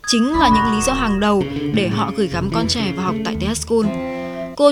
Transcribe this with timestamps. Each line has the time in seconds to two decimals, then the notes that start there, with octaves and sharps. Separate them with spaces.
0.04 D#6 G#6
0.34 D2 D4 D5 B5
0.51 C#3 F#4 A#4 C#6 A#6 F7
0.79 D1 E7
1.41 C#3
1.56 D3
1.74 A2
1.91 C#3
2.32 F1
2.52 E3
2.64 F2
2.80 C#3
3.08 A3
3.35 D#2
3.83 F3 C4 E5